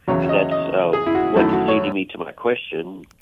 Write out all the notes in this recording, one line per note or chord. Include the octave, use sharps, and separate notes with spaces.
E2 C#3 F#3 C#5
D#5
D#5
G#4
E4
F#4
F#2 D#3 F#3 A3 E4
F#4
C#5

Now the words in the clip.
and that's uh, what's leading me to my question.